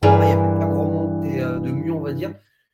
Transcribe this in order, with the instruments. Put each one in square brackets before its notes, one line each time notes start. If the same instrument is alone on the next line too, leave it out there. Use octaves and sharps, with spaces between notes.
[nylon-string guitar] G2 E3 G3 G#4 A#4 B4